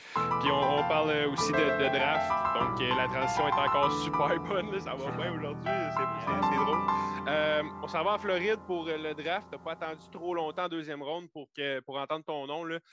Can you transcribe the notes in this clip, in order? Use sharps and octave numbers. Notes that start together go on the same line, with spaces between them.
E2 B2 A3 C6 E6
B5 D6
A5 C6
G5 B5
F5 A5
F2 D3 A3 B5 D6
C5 E5
C5 E5
E5 G5
F5 A5
E5 G5
B5 D6
C6 E6
B1 A2 G3 B5 D6
A5 C6
F5 A5
G5 B5
A5 C6
C6 E6
E2 D3 A3 B5 D6
B5 D6
E2 B2 G3
E5 G5
C6 E6
F2 D3 G3 B5 D6
A5 C6
B5 D6
B5 D6
A5 C6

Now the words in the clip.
Puis on, on parle euh, aussi de, de draft. Donc euh, la transition est encore super bonne. là. Ça va bien aujourd'hui. C'est ouais. c'est drôle. Euh, on s'en va en Floride pour le draft. Tu n'as pas attendu trop longtemps en deuxième ronde pour, que, pour entendre ton nom.